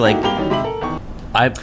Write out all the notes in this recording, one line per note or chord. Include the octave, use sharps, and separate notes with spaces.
A3 A#3 D#4 E4 F#4 G4
G#1 G2 A#3 G4 F7 G7
D#3 E3 F#3 G3 C#4 D#4
G#2 C3 E5 B5 F#7
A4 A#4
E2 D#3 C#6